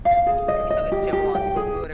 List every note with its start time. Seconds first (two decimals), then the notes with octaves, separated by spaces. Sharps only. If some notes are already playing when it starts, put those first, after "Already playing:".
0.05 F5
0.26 G#4
0.48 D#5
0.70 D#5
0.92 G4
1.13 G4
1.35 G5
1.56 G#4